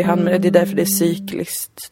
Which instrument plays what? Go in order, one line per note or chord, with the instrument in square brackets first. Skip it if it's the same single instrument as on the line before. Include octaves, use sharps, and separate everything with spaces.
[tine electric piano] G3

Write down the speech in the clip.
i hand med det. Det är därför det är cykliskt